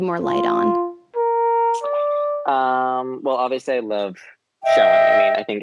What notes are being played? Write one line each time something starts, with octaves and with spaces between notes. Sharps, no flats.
F4
A#4
D5
D#5 E5 G5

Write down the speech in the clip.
more light on um, well obviously i love showing i mean i think